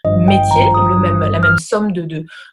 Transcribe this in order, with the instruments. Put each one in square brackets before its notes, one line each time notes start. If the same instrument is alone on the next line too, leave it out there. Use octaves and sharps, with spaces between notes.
[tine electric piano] G#1 G2 F3 [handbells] D#5
[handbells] G5
[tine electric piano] G#1 G2 F3 [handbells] A#5
[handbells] D#6
[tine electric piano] G#1 G2 F3
[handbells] F6